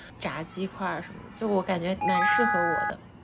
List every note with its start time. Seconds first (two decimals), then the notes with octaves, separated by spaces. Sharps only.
2.01 G#5
2.08 B6
2.15 D#6
2.22 G#6
2.28 F#6